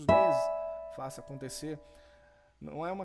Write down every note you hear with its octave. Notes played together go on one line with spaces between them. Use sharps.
D5 E5 G#5 B5